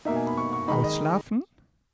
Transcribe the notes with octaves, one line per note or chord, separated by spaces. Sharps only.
B2 A#3 D#4 E5
G#5
B5
C#6
C#6
D#3 G#3 D#4 B5
D#5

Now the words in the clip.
Ausschlafen,